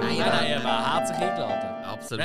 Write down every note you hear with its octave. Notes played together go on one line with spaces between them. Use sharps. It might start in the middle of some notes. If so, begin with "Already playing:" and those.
Already playing: A#2 A3 G4 A#4
E5
D5 F5
E5 G5
E5 G5
G5
D5 F5
E5 G5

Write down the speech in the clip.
Nein, Nein, nein, er war herzlich eingeladen. Absolut.